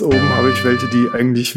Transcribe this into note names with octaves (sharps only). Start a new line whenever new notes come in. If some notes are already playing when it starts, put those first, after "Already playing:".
G2 D5 D6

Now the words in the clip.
oben habe ich welche, die eigentlich